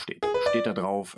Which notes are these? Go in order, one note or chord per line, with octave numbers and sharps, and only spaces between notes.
G#4
B4
D5